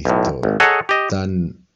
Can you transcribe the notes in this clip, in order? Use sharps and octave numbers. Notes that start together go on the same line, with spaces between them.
B1 A2
G#1
G#4 A4 C#5 D#5 F#5 A#5
G4 D#5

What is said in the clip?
esto tan